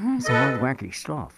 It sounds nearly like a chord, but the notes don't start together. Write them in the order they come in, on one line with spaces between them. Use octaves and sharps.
D#5 A4 B4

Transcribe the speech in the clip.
Some wild wacky stuff.